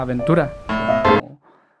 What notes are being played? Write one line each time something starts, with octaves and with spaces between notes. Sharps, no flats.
D5
A2
D#5 E5
G#1 C#3 G#3 A3 B3 A4 C5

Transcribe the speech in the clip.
aventura como